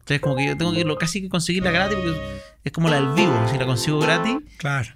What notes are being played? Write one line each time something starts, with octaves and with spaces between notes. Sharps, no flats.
C5
G#5
C7
G#2
C5
D#6
C2 G2 C#5 D#5
A3 B3 E5
C3 F3 A4 B4
A3 C4 A4 B4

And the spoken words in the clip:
Entonces como que yo tengo que lo, casi que conseguirla gratis porque es, como la del vivo. Si la consigo gratis, Claro.